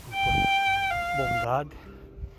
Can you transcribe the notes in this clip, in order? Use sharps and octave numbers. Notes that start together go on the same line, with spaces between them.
G5
F5